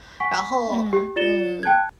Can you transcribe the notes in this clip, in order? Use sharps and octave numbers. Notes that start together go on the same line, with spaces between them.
F#5 G#5 C#6 B6
G4
F4 D5 A6 C#7 E7 G7
G5 A5 F#6 G#6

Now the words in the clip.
然后嗯。